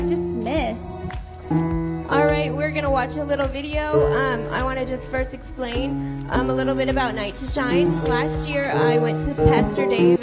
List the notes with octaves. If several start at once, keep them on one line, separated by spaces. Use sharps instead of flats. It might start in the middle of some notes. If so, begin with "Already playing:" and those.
Already playing: F3
E3
D#3
D3
C#3
C3
C#3
F3
E3
D#3
D3
D#3
D#3
G#3
G3
F3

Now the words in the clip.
dismissed. All right, we're going to watch a little video. Um, I want to just first explain um, a little bit about Night to Shine. Last year, I went to Pastor Dave